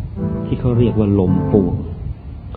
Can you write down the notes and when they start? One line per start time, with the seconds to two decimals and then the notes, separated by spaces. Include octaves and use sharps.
0.16 A2 E3 G3
0.71 A2 F#3 A3
1.24 G2 D3 A3 C4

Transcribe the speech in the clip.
ที่เขาเรียกว่าลมป่วง